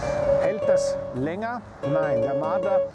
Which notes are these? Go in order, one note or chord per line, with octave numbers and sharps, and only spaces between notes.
F#2 C#3 D5
C#5
D5
F#2 C#3 C#5
G#2
F2 D3 C#5
C#5
D5
C#5
G#2 C#5
C#5